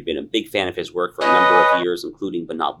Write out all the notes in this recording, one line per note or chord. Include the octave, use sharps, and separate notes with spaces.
B4 C#5 D#5 G#5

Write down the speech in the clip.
Been a big fan of his work for a number of years, including but not